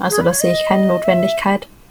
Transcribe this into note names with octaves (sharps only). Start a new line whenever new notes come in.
G#4
B4
C#5
D#5
E5